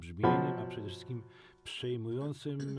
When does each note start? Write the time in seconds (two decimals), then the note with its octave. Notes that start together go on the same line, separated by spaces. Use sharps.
0.23 B2 F3 F#3 F#5 B5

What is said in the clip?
brzmieniem, a przede wszystkim przejmującym